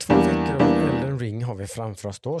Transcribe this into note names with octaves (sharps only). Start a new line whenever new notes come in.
E2 E3 G3 A#3 D4
E2 E3 G3 A#3 D4